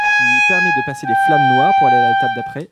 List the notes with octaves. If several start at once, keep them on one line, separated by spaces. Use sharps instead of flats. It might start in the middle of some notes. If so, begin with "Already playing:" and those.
Already playing: G#5
G5